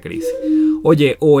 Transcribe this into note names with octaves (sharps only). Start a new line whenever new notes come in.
E4
B4
C5
D#4